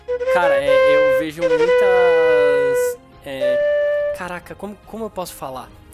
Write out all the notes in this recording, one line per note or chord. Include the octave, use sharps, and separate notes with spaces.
B4
B4
C5
C#5
C5
C5
B4
A#4
B4
D5